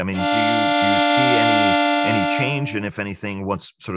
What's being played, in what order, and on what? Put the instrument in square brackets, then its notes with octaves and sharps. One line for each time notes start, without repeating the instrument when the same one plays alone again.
[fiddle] D4 F5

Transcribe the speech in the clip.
I mean, do you do you see any any change, and if anything, what's sort